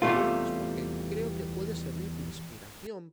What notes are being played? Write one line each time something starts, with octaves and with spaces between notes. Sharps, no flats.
E2 C3 F#3 G3 A3 F4